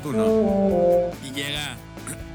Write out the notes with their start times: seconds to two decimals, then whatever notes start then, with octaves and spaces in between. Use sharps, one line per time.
0.14 A3
0.43 G3
0.71 F3